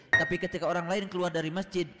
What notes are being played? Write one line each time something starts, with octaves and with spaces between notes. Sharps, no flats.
A#6